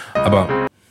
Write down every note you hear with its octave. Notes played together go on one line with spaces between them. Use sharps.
C#2 D#5
C#3 G#3 C4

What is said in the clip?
Aber